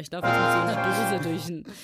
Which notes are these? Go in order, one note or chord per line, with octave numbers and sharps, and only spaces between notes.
A#2 G#3 C4 F4 A#4 F5
G3 C#4 F4 C5 G5